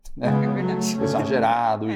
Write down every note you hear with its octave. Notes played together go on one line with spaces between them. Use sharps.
C#2 C#3 G#3 B3
F#3 A3
D2 C#3 A3 C#4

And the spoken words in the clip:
Né? É verdade. Exagerado é.